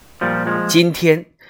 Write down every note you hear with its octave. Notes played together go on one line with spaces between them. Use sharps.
A#2 F3 G3
F3 G#3